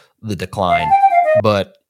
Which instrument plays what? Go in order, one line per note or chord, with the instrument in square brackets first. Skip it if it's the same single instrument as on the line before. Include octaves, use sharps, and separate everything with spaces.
[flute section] F5
A5
G5
G5
F5
D#5